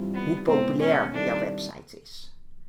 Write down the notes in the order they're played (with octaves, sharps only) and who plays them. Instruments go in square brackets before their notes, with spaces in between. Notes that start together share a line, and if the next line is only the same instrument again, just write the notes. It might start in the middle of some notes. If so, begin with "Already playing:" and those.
Already playing: [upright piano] G2 E3 G3 C4 F4
[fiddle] B3
[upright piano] B2 G#3 B3 E4 [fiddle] C4
[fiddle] C#4
[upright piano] D#3 G3 C4 E4 A4 [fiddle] D4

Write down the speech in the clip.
hoe populair jouw website is.